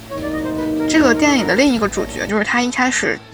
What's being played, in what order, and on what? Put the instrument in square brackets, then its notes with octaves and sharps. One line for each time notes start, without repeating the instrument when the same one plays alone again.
[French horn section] C3 D#3 F#3 A#3 D#4 [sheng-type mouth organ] C#5
[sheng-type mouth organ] D5
D#5
C5
B4
A#4
B4
A#4
A4
A#4
[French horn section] A2 E3 G3 A#3 D4 [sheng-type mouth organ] D#5